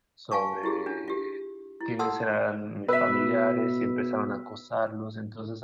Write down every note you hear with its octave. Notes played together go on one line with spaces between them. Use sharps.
F5 G#5 A5 C#6
E4 G4 G#4
D4
F4 G4
E4
A4 F#5 A5 C6 D#6 E6
B2 B4 E5 E6 B6